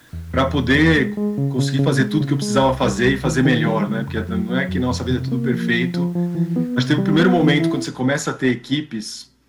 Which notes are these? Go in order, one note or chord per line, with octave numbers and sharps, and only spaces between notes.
E2
E2
E2
E2
G#3
G#3
C#3
C#3
C#3
G#3
C#3
G#3
C2
G3
C2
D#3
D#3
G3
C#3
F2
F#3
F#3
F2
F2
C3
A#3
F3
F3
F3
F3
E3
B3
C3
G3
B3
E3
E4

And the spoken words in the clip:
para poder conseguir fazer tudo que eu precisava fazer e fazer melhor, né? Porque não é que nossa vida é tudo perfeito. Mas teve um primeiro momento quando você começa a ter equipes,